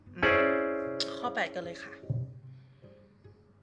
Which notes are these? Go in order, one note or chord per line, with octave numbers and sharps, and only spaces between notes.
C#4 E4 G#4 C5 D5